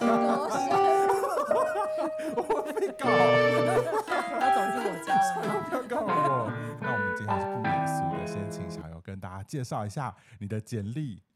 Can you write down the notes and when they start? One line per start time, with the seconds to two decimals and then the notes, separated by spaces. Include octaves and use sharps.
0.01 D3 A#3 G4
0.54 C#4 F#4 G5
0.71 G4 F#5
1.51 D#5
3.04 B2 A4 A#4 D5 C#7
4.08 E4 D#5 F5
4.41 G4 C#5 E5 G#5
4.77 E4 A#4
5.07 C#5 G5
5.43 E4 E5
6.07 B1 D3 F#4 F5 C6
6.46 A#2 D3
6.82 A3 B4
7.28 G3 A5
7.64 D#3 C4 E4 D5 G5
8.11 E3 F3 G#3